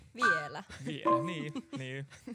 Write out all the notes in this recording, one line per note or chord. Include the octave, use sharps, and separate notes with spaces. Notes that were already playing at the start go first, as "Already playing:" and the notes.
D6 F#6 G6
E4 D5 C6